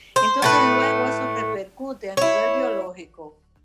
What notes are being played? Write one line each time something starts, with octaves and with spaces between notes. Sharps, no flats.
C5
A2 A3 B4
E4 C#5